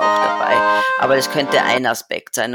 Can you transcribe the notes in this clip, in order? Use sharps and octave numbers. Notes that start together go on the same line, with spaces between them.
G#3 D#4 D#5
G5
F5
D#5
D5
C5
G3 A#3 D4
C5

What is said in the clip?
auch dabei. Aber das könnte ein Aspekt sein.